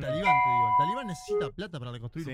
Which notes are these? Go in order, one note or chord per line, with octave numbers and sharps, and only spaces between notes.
D#5
F#5 B5 C7 D7
G#4